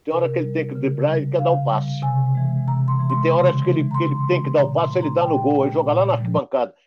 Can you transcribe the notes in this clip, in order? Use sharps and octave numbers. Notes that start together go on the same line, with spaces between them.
C3 A#4
G3
C#3
G3
C#3 F5
G3
C3 G#5
E3 G#3
C3 A#5
C6
E3 G#3
C6
C#3
E3 G#3
A#5
C#3 C6
E3 G#3
A#2 A#5
C6
G#3
A#5
A#2 G5
G#3
A#2
F3 G#3